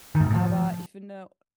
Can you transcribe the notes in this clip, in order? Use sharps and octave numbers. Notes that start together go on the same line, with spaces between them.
D#3
G#2
B2
A2
F3